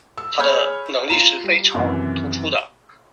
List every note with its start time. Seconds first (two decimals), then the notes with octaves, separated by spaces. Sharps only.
0.18 E6
0.39 G#4 C#5 B5 F6 G6
1.10 F4 A#5
1.44 G3
1.75 F#2 C3 D#3 E3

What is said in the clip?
他的能力是非常突出的。